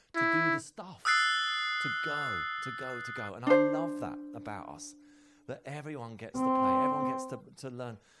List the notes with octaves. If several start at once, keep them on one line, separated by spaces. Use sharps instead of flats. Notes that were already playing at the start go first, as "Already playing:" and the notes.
E4
D#6 E6 F#6 A6 C7
D4 C5
C4